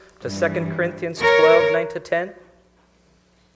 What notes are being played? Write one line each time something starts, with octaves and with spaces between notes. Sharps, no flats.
G2 E3 G3
A#4 C#5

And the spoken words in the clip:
to 2 Corinthians 12, 9 to 10?